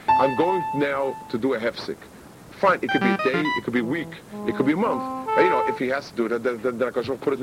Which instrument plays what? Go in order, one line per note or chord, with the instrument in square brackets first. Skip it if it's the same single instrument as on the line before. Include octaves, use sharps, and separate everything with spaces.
[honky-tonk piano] A5
[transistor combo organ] G5
G3
D#5
F3
B5
[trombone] E3
G#3
C4
A4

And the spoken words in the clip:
I'm going now to do a hefsik. Fine, it could be a day, it could be a week, it could be a month you know, if he has to do it, then, then, then HaKadosh put it in